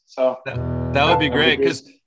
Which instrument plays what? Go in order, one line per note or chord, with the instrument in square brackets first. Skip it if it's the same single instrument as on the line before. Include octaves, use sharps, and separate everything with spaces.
[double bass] E2 B2
[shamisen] B4 F5 A5